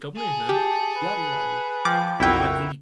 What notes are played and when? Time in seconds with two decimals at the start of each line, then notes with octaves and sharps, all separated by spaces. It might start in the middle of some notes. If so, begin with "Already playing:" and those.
0.16 G#4 A4
0.49 G4 A5
0.96 B4
1.85 F3 G5 D6
2.20 B1 F2 D#4 E4 F#4 A#4 G5